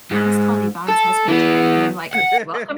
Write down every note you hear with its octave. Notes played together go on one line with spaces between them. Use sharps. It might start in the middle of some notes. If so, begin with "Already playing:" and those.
G#2
A4
E3 B3
F#5